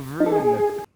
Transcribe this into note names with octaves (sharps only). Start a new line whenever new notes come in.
D#4
A4
G#4